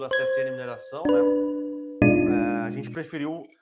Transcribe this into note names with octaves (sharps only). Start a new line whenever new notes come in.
C5 G#6
D4 B4
B2 G#3 D4 D#4 F4 D#7